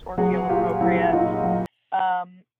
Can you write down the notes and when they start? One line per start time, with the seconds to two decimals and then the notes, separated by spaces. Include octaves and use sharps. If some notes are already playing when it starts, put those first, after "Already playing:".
0.18 F#3 F#4 G#4
0.49 A#2 F4 G4
0.81 F#3 E4 F#4
1.12 A#2 D#4 F4
1.44 F#3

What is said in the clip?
or feel appropriate. Um,